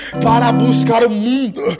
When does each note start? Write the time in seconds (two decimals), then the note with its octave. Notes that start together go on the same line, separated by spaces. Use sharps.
0.13 D3 F#3 C4 E4 B4
0.48 D3 F#3 C4 E4 B4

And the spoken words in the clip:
para buscar o mundo,